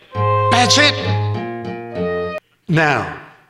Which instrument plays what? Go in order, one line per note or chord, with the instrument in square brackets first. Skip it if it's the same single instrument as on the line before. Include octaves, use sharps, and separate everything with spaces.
[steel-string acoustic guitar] G#2 [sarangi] C5
[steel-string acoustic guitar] F2
G#2
A#2
A#2
[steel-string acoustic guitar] F2 [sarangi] D#5